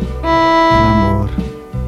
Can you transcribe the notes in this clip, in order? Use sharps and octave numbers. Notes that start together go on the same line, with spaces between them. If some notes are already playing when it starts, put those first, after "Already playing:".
E4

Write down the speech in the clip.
El amor,